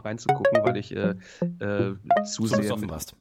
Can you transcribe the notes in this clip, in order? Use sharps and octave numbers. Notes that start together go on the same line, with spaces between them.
C#3 F#5
C#5
D#5
B2 F5
F#3
F3
A#2
F5
G#3 D#5
G#3 C#5